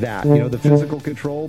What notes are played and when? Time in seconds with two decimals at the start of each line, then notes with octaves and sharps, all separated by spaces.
0.24 D3
0.65 D3